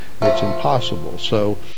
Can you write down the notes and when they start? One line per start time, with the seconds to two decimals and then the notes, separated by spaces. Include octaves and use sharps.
0.22 F3 A3